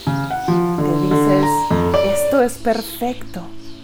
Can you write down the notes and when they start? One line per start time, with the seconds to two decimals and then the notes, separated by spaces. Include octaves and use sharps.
0.07 C#3
0.30 F#5
0.48 F3
0.78 D3
1.11 D3
1.43 A#5
1.71 F2
1.94 D5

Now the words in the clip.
te dices, esto es perfecto,